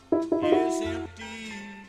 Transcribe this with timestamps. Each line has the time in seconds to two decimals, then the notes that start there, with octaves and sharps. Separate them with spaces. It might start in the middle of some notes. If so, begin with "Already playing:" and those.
0.12 E4
0.32 E4
0.42 D#4 F4
0.52 E4 F#4